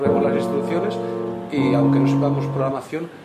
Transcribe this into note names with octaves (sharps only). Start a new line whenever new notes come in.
A#2 F#3 A3
F#1 F#2 C#3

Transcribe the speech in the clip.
vemos las instrucciones y aunque no sepamos programación,